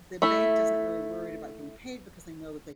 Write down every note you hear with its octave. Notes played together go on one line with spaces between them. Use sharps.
A3 E4